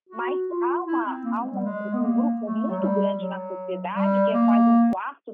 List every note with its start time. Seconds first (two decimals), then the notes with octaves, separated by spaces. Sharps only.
0.09 F#4
0.48 F4
0.86 E4
1.06 C4
1.24 A#3
1.44 G#3
1.53 G3
1.64 G#3
1.93 B3
2.01 A#3
2.41 A3
2.70 F#3
2.79 G3
3.17 F#3
3.94 G3
4.33 A#3